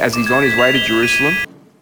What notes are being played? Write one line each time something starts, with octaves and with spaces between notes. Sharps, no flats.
D6
G#6
B6
F7
G7
D#7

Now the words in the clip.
as he's on his way to Jerusalem?